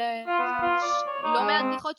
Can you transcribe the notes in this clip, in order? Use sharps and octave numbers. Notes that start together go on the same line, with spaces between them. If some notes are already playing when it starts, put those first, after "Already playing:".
F4
B3
F4
D5
C#5
D#4
G#3
C4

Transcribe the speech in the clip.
אה, יש לא מעט בדיחות